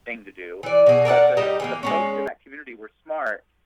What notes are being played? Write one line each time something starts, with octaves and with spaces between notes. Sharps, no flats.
E3 D5
B2 G#4
A#4 D5 E5 F#5
G3 D#4 G4 D#5
E3 G#3 A#3
G#3 B3 C#4